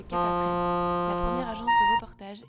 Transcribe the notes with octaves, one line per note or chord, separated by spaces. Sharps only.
F3
A#5